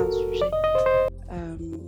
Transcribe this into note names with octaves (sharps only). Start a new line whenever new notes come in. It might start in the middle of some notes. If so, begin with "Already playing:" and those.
Already playing: F#4 A4 A#4
D5
D#5
D#5
C5
C5